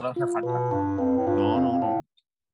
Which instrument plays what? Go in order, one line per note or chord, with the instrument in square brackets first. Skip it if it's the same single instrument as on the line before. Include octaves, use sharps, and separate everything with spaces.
[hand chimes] F4
[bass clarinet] B2 [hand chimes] B4
[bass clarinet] G2 [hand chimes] A5
[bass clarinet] F2 [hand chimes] B4
[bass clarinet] A2
[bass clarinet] G2 [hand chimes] F4
[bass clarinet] F2 [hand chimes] F5
[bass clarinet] F2
[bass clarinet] A2 [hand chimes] A5